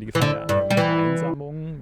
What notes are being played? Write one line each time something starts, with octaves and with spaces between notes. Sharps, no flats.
E3
D3
G2
G3
E3